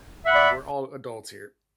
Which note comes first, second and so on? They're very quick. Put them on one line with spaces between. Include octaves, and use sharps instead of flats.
E5 F#5 B5 D5